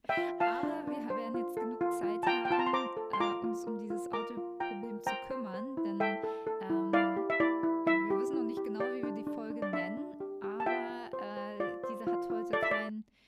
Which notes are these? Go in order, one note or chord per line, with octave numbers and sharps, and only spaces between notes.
E5 G5
F4
F4 F5 A5
D4
D4
C5
F4
A4
F4
F4
A5
F4 G5 A#5
G5
F4 A5
A#5
C6
C5 A#5 D6
A4
C6
F4 A#5 D6
F4
A#4
F4
A#4 A#5 D6
F4
F4 G5 A#5
A#4
C5 G5 A#5
C5
C5
E4
A4 E5 G5
A4
A4
E4
E4 D5 F5
G4
E5
E4 D5
E4
E4 E5
G4
E4
G4
G4 D5
D4
D4
D4
D5
D4 E5
D4
G4
G4
A5
F4 E5 G5
F4
C5
C5
F4 D5
C5
F4
F4
A4 D5
E5
D5